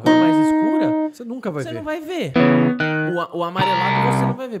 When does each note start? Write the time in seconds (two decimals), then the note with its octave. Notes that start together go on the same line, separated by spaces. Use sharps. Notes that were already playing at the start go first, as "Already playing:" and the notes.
0.06 D#4
2.36 C#3 E3 B3 C#5
2.80 D#3 F#6
3.59 C2 A#5